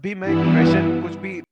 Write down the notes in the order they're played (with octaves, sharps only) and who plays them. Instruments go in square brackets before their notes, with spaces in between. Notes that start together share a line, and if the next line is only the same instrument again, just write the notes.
[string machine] G2 E3 B3 E4